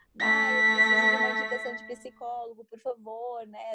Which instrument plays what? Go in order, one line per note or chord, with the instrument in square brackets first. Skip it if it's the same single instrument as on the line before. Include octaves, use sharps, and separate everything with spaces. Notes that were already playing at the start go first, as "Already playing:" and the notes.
[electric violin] A3 B6